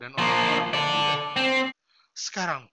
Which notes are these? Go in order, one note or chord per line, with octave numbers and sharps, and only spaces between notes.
F3 A#3
A4 D5
C4